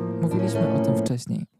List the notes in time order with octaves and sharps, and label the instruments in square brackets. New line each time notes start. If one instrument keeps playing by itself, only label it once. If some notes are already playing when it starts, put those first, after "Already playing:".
Already playing: [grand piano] A2 F3 A#3
[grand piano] A2 [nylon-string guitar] D4
[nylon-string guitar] C#4
A#3
A3 C#4
[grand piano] F3 A#3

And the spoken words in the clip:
Mówiliśmy o tym wcześniej.